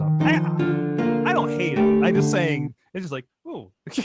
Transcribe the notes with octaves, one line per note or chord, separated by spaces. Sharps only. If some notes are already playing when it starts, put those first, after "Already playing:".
Already playing: D#3
F3 D#4
D3 F4
A#3 F4
D3
A3 G4
D3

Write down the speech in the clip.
up. I, I, I don't hate it. I'm just saying it's just like, ooh,